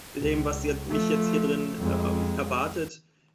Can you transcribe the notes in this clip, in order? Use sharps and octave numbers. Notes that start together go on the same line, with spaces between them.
C#2
F3 A3
F2 G#3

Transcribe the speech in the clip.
dem, was mich jetzt hier drin ähm, erwartet,